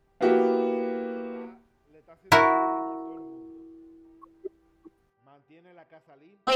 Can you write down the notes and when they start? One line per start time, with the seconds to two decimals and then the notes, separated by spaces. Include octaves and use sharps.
0.21 A#3 B3 E4 F#4 G4
2.32 E4 F#4 A#4